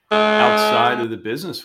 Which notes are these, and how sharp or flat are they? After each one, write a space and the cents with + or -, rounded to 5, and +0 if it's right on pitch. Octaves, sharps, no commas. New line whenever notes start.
G#3 +45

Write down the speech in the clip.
outside of the business?